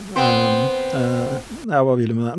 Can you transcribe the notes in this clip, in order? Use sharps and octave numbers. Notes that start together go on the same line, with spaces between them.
B3 C4 C5